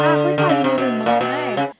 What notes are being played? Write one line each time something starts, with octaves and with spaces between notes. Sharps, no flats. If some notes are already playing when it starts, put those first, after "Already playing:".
Already playing: D3
D3
C#3
C3
B2
A#2
B2
C#3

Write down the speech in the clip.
Ah, coitadinho do irmão, né?